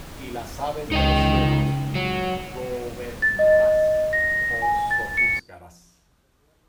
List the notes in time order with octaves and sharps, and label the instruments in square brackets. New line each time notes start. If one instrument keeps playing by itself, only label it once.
[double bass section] C#2 [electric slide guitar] D#4 D#5 G5
[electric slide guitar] F#3
[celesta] A6
D#5
A#6
G#5
A6
C#7